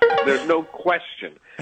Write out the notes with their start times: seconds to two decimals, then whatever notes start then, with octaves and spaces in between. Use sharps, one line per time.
0.02 A#4
0.10 G5
0.18 C#5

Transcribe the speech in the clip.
There's no question.